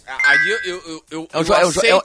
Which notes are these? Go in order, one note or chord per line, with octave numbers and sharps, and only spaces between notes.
G6 G#6 B6 C7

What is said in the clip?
Aí eu, eu, eu, é, um eu aceito...